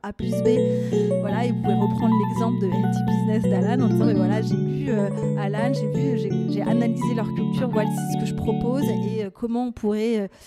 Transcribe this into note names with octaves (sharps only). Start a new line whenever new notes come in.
B2 F#3 A3
D5
A4
B2 F#3 A3 B4
B2 F#3 A3 G#4
C#5
B2 F#3 A3 G#5
B2 F#3 A3 F#5
A5
B2 F#3 A3 A5
B5
A5
B2 F#3 A3 B5
B2 F#3 A3 A5
F#5
F#5
B2 F#3 A3 A5
B2 F#3 A3 B4
G#4
B2 F#3 A3 F#4
F4
D4
B2 F#3 A3 D4
F#4
D3 G#3 F#4
D3 G#3 A4
B4
C#5
A4
D3 G#3 B4
G#3 C#5
D3
B4
C#3 F3 A3 A4
C#3 F3 A3 F#4
D4
C#3 F3 A3 C#5
C#3 F3 A3 B5
D3 F#3 A3
D3 F#3 A3 A5
G#5
F#5
D3 F#3 A3
D3 F#3 A3
B2 F#3 A3 A5